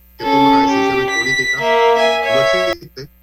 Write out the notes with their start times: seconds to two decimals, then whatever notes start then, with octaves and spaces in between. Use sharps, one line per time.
0.21 C#4 A4
0.70 G4
1.11 B6
1.59 A#3 E5
1.95 E5 G#5
2.24 C#5 E5